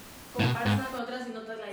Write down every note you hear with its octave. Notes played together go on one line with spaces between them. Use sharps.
A2
B2
G#2